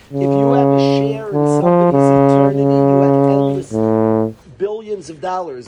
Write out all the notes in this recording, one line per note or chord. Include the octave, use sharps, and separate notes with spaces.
C#3
D3
F3
C#3
C#3
A2